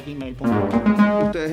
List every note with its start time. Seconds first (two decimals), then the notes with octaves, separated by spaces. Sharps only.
0.44 A#2
0.52 G#2
0.59 G2
0.73 A#2
0.86 G#3
0.99 G#3